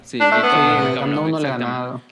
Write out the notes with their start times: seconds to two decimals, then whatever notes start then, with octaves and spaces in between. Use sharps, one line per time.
0.20 D4
0.31 A3
0.43 B3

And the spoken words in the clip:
Sí, en el Cup sí, En el Cup No, no le ha ganado.